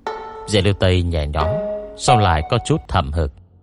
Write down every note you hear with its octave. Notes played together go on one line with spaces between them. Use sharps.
A4
G#3
F#5